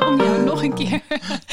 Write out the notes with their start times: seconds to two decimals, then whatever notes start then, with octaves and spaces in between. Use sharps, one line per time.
0.01 D2 C5
0.20 G3 A#4
0.37 D3
0.54 D2
0.72 B1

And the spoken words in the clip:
om jou nog een keer